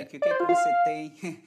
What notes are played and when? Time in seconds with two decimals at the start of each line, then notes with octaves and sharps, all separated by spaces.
0.22 D5
0.31 C5
0.40 F4
0.49 F5